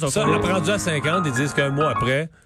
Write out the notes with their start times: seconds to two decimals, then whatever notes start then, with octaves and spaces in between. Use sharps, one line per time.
0.23 G#1 G#2 G#3 C#6
1.04 F6
1.13 D#6
1.36 G#6
1.57 G#6
1.81 D#6
1.96 C#6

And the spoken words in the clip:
Donc, Ça, on est- à 50, ils disent qu'un mois après,